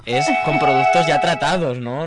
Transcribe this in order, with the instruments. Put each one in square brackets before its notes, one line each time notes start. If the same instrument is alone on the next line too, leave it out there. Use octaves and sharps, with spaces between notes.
[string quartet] G#4 E5 [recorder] F#5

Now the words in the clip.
Es con productos ya tratados, ¿no?